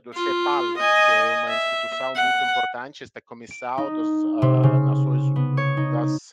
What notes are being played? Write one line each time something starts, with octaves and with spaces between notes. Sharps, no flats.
F4
D#5 G#5
E5
F#5
D7
D#4
C3
C#3
B3
C#5
D#4